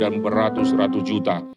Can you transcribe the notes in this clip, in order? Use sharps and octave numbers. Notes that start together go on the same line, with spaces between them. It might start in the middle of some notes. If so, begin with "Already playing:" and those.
Already playing: A3
B3
C4